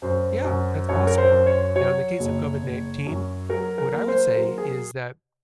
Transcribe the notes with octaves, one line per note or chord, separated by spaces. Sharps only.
F#2 C5
F#2
F#2 C#5
A#4
C5
F#2
C#5
F#3 C#5
F#1
F#1
F#2
F#3 A#4
A#4
A#3
C5
F#3 A#4
G#4